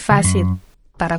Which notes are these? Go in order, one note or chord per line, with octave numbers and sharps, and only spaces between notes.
C#3
E3
F#2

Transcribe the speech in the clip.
fácil para